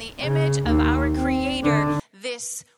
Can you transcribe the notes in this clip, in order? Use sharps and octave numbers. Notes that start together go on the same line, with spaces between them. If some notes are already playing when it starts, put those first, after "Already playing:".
C#3
D#2
C4
D3